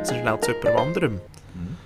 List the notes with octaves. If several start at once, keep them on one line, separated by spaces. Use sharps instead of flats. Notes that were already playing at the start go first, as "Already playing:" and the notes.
Already playing: F3 G#3 D#4
G#4
A#4
D5
C5